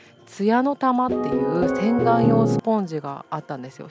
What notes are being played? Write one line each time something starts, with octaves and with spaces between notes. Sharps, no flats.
B3 F#4 G#4 D#5
C4 F#4 G#4 B4
C4 C#5 F#5
B2 A#3 F4 G#4 A4
B2 D#3 G#3 B3 C#4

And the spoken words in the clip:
ツヤの玉っていう洗顔用スポンジがあったんですよ。